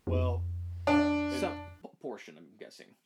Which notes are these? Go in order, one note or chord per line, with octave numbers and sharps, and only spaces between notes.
F2
D4